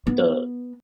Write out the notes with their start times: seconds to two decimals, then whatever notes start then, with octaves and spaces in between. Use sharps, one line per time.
0.07 B3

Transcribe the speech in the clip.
的